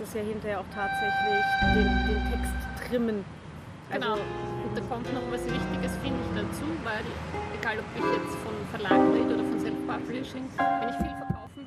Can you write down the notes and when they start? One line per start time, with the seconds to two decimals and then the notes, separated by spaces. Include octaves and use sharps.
0.75 G5
1.62 B1 G3
4.14 C2 B2 G#3 A3 F4
5.04 F3 B3
5.49 F#2 D#3 F#3 A#3 C5
6.03 F#2 A2 E3
7.34 G#4
7.99 D4 E4 F#4 G#4 C5
8.91 C4 D4 D#4 G4
10.58 C#4 F5 G5 C6 G#6